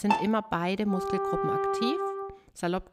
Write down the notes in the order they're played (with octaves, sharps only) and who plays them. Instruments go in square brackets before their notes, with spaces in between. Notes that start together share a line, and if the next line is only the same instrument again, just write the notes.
[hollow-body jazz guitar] A5
[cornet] G4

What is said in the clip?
sind immer beide Muskelgruppen aktiv Salopp